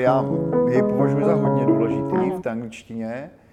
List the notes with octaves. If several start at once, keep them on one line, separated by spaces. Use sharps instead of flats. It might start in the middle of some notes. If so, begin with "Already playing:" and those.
C#3
E3
B3
G#3
C#3
G#3
C#3
E4
C#3
F#3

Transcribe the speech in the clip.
já jej považuji za hodně důležitý ano. v té angličtině,